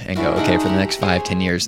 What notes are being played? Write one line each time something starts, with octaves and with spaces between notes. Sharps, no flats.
C#4 D4 E4 F#4
G#3 D4 D#4 F#5
G4 E5 F#5 A#5
G#4 C5 C#5